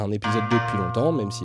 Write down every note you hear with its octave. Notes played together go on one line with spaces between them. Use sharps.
A#2
A#2